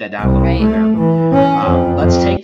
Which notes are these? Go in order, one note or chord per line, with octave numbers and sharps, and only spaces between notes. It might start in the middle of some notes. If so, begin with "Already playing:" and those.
C2
A3
E3
C#4
F2
F2